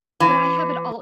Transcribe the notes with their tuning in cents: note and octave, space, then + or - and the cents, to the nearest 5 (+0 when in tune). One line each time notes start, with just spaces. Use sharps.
E3 +35